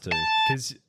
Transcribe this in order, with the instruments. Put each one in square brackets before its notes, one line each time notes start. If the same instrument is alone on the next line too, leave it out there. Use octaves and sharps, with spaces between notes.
[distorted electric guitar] A5